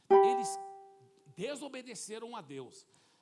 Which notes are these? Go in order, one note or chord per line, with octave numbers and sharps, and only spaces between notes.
G4 B5